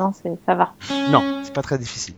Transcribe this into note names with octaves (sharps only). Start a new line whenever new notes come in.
C#4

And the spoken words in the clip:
Hein. Ça va. Non, c'est pas très difficile.